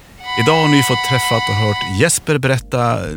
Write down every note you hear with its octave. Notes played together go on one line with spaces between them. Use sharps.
F#5 B5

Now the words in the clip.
Idag har ni fått träffat och hört Jesper berätta